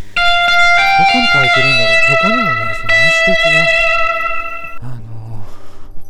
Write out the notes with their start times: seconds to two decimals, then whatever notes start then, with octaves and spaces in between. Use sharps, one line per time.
0.17 F5
0.48 F5
0.78 G5
1.08 F5
1.44 F5
1.53 E5
2.89 E5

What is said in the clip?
どこに書いてるんだろうどこにもねその西鉄のあの、